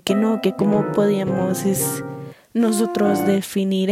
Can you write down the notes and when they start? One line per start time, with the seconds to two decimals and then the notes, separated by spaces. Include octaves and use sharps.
0.09 B3 C4 D#5 E5
0.58 D#3 E3 D#4 F4 G#4 B4
0.72 D3 D#3 F#3 D#4 A4 B4
1.26 A#2 D3 C4 F4 G#4 C5
1.39 F3 C4
1.76 C#3 G4 A#4
2.61 F4
3.04 A1 D4 F#5